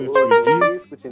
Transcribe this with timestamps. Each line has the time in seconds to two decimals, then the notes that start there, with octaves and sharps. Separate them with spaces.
0.15 C5
0.31 A#4
0.47 A#4
0.61 D5